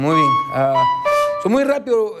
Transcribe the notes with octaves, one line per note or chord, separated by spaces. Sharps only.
C#6
B5
D5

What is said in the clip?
Muy bien. Uh, muy rápido.